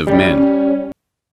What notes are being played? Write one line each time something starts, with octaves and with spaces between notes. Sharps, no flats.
G3 C#4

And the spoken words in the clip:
of men.